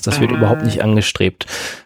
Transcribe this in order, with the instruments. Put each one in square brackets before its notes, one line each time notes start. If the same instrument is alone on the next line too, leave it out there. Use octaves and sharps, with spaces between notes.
[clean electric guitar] D3
C#3
A#2
B2
D#3